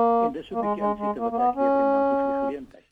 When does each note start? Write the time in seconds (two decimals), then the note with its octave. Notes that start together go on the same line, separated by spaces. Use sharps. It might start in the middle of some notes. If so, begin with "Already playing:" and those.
Already playing: A#3
0.53 A#3
0.60 G#3
0.79 G#3
0.98 G#3
1.18 A#3
1.31 A#3
1.36 B3
1.55 C#4